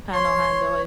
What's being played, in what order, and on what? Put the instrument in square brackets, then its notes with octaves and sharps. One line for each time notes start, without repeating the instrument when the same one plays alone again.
[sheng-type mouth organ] C#5 [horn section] C6